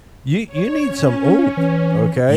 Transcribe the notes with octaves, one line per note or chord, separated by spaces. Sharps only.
C#5
C#4
E3